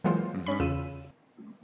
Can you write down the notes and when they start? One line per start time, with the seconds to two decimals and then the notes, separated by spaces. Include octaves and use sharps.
0.04 E3 F#3 G#3 A#3 F4 C5
0.46 C#4 B5
0.60 E2 C#3 F4 E6 D#7